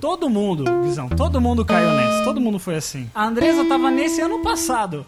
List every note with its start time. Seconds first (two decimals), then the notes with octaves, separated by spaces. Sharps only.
0.66 F4
1.11 E2
1.69 A3 D#5
3.41 E4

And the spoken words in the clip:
Todo mundo, Guizão, todo mundo caiu nessa. Todo mundo foi assim. A Andresa tava nesse ano passado.